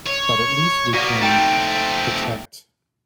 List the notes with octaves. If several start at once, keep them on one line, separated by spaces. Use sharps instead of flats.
C#5
A#3 B3 F#4 D5
A3 C4 D#4 G5 D7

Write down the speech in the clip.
but at least we can protect